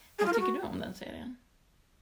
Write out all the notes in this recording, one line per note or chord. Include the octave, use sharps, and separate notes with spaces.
G#4
F4
A#4
F#4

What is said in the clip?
Vad tycker du om den serien?